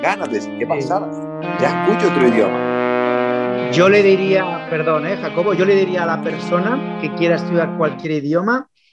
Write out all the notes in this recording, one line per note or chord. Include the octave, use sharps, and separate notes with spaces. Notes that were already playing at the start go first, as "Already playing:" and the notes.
Already playing: D4
G#2
D#3
F3 D#4
D#4
B2 D#4
D4
C4
D4
G3
G#3
G3
D#3
D4
C4
D#3
C4
D#3 B3
B3
G#3
D3
B3
F3 G#3
F3
C3